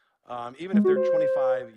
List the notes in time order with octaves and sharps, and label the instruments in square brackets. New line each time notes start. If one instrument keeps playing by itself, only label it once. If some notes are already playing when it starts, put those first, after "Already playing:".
[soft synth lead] G#3
F#4
C5